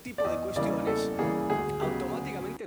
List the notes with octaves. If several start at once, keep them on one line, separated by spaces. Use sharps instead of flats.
D5
E2 D#5
C#3 E3 G3 A#3 D5
E2 A4
C#3 E3 G3 A#3 G#4
D2 G#4
C#3 F#3 B3 G4
D2